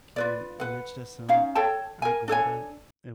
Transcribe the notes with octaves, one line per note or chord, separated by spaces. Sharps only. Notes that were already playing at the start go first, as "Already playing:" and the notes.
F4 B4 D5
B4 F#5
C#4 D#4 F5
A4 C#5 G5 A5
A#4 G#5
D4 A4 C#5 G#5